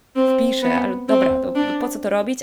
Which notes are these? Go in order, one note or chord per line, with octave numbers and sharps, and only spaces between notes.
C4
B3
C4
D4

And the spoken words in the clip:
wpiszę, ale dobra, no, no, po co to robić?